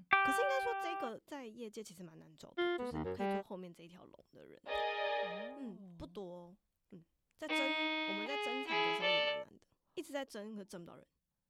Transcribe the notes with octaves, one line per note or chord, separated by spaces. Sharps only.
G4
F4
B3
D#2
F#2
G3
G#4 A#4 D5 D#5 G#5
D#4
G#4
E4 G#4
A4 D5